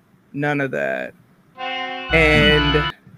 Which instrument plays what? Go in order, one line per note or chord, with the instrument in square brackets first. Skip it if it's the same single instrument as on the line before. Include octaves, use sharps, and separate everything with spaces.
[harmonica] C4 F#4 C5
[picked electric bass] B1 D#3 [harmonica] E3 F#5 [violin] F#6
[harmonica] F3 E4 A4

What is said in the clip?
none of that. Mm-hmm. And mm-hmm.